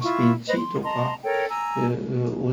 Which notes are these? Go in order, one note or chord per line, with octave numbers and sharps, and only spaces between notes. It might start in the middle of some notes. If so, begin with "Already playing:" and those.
E4 F4 C#6
B4 C5 D#5
C6
D#5 A5 A#5 C6
A4 A#4 C#5 G5
G#5 A#5 E6